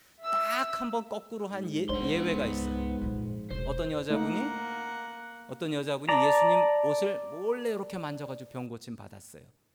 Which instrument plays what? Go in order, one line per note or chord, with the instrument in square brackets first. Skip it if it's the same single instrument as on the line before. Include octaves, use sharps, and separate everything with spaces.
[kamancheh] E5 E6
[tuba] G#2
[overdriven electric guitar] B3 C6 [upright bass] D4 [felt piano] C5
[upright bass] C#2
F2 A#2
[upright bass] E1 [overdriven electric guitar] C5
[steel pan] A3 D#4 [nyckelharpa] A#3 F#5
[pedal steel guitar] D5 A5 A#5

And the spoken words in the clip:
딱 한 번 거꾸로 한 예, 예외가 있어요. 어떤 여자분이 어떤 여자분이 예수님 옷을 몰래 이렇게 만져가지고 병 고침 받았어요.